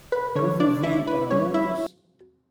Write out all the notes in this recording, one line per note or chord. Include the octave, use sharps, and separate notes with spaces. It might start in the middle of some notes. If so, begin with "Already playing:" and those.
B4
D3 G3 C#5
D4 D5
C#2 E4 E5
B4
C#3 G3 C#5
E4 E5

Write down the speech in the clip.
o vulvei para outros,